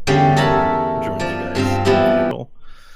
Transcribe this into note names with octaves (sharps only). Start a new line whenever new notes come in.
E2 D3 G3 C#4 F5 G5
A4 A#4 C#5 E5 B5
F3 D5
G2 C4 C5 F5
E3 F3 G3 B3 E4 G4